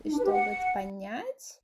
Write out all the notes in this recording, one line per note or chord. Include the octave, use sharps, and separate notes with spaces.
D#4
D4
B4
G4
F#5